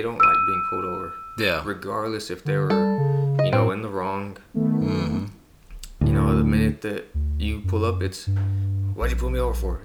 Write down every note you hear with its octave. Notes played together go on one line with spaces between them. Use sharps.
E6 D#7
D3
G3 A4
C#3
D#5
A2 C4
D#3 A3 B3
D2 A2
D2
F#2
G2
A#1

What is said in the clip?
don't like being pulled over. Yeah. Regardless if they were, you know, in the wrong. Mm-hmm. You know, the minute that you pull up, it's why'd you pull me over for?